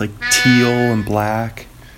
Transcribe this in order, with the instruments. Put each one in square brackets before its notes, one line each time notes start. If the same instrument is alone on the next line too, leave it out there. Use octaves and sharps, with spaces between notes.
[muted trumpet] B3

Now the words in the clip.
like teal and black.